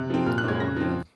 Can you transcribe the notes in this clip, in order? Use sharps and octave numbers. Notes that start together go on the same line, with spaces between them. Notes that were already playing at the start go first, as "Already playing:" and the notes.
Already playing: C3 F#6
F3 C4
A#2 F6
F#6
G#3 C4 G#6
C#3 A#6
F3 C4